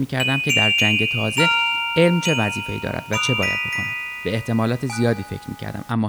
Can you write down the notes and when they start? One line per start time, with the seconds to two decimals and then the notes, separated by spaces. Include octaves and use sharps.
0.20 D#7 F#7
0.49 D7 F7
0.78 D#7 F#7
1.37 A#5 F6 D7 F7
2.25 D#7 F#7
3.13 B5 D#6 F#6 D7 F7
3.42 B6 D#7
3.72 B6 D#7
4.90 G#5 D#6 F#6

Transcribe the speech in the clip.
می‌کردم که در جنگ تازه علم چه وظیفه‌ای دارد و چه باید بکند. به احتمالات زیادی فکر می‌کردم اما